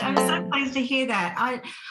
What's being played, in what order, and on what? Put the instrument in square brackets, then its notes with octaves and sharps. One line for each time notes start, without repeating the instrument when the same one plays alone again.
[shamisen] A3 C4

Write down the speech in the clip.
I'm so pleased to hear that. I